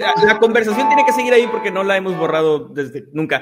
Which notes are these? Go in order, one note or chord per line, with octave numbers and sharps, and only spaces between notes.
E4 G#4 D5 A5
A3 D4 F#4 C#5
A3 E4 B4
D4 F#4 C#5 F#5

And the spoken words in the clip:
la conversación tiene que seguir ahí porque no la hemos borrado desde nunca.